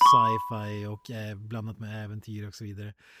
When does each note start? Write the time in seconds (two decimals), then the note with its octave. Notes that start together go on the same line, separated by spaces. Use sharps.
0.01 B5 C#6